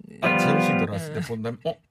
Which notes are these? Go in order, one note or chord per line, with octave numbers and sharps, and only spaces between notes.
F3 G3 B3 F4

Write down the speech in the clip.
아, 제정신이 돌아왔을 때본 다음에, 어,